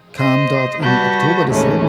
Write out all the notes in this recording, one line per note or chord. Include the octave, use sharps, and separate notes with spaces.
C5 D#5
G3 F#4 B4 A5 G6 A#6
D#2 A2 E3 G#3 A3 C#4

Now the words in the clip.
kam dort im Oktober desselben